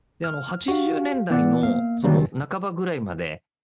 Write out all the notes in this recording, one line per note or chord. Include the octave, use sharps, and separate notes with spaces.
F6
F#4 G4 F5
E3 B3 D5 F#5
A#3 F5
D#3 F#3 G3 A#3 D4 F#4 G4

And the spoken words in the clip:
で、あの、80年代の、その、半ばぐらいまで、